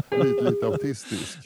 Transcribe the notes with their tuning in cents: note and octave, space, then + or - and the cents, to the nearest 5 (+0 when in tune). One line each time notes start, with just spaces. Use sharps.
G#4 -40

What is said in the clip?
lite, lite autistisk.